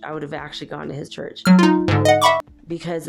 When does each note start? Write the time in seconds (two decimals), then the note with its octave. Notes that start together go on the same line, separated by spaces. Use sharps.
1.45 F#3 F6
1.59 D#4 F4
1.88 G#2 D3
2.05 D#5 F#5
2.22 E5 F#5 B5 C#6 D6